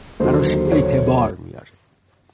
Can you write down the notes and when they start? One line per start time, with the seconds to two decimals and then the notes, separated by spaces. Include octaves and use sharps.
0.20 D#2 D3 F#3 C5
0.46 C5
0.72 C#5